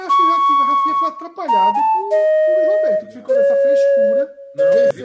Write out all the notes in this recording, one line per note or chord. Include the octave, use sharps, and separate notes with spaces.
C#6
A#5
G#5
A5
D#5
C5
C#5
C#5